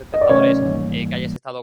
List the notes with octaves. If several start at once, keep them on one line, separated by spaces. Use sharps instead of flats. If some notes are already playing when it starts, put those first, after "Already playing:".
D#5
D5
C3 D#3 F#3 A3 C#4 C#5
G#2 E3 G3 A#3